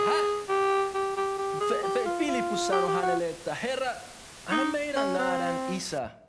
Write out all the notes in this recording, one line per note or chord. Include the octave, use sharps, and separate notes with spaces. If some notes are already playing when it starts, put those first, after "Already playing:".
Already playing: G#4
G4
G4
G4
G4
G#4
G4
F4
F4
G4
G4
F#4
D#4
C#4
C4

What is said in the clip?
hä? Filippus sanoi hänelle, että Herra, anna meidän nähdään isä,